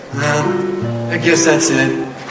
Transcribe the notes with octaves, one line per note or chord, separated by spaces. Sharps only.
A#2
G3 F4 F#4 A4
A#2 D5
E4 G4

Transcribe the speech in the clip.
eh, I guess that's it.